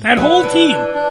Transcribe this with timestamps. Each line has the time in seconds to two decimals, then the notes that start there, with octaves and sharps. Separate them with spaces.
0.17 F#3 B4
0.43 E3 D4
0.68 D4
0.94 D4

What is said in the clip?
That whole team